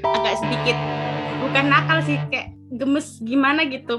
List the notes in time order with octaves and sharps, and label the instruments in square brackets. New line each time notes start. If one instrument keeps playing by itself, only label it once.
[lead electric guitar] G4 [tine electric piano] E5 A#5 B5
[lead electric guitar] D2 D3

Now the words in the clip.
Agak sedikit bukan nakal sih kayak gemes gimana gitu.